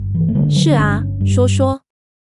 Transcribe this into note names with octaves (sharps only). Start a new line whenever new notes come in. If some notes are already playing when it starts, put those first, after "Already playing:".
Already playing: G1
E3
A3
D3 G3
F#3
D4
G1 C#4
G2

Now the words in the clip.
是啊，说说。